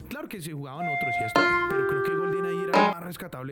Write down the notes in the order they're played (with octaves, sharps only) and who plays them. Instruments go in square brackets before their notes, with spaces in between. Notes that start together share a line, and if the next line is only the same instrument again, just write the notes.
[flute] F5
[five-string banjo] F4 [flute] C6
[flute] G4
[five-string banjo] G3 G#3